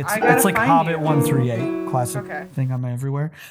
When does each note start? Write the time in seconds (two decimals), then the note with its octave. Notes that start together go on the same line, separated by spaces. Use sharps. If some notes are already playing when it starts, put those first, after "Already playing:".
0.21 E4 A#4 G5 F#6
1.04 D3 E3 A#3
1.55 F#3 E4